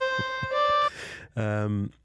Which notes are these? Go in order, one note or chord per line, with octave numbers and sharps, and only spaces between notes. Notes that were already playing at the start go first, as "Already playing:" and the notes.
Already playing: C5
D5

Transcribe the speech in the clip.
Euh,